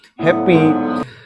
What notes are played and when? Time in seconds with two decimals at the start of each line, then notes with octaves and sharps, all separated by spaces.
0.19 F2 A2 D3 F#3 B3
0.54 G#2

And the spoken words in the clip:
happy.